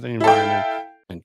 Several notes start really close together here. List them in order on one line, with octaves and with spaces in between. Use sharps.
E4 A4 G5 F5